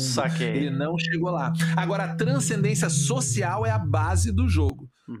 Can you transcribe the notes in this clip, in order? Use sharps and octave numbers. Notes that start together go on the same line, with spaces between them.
E3
E3
C#3
E3
C#3
E3
C#3
A#2
G#2
G#2
F2
F2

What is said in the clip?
Saquei. Ele não chegou lá. Agora, a transcendência social é a base do jogo, Uhum.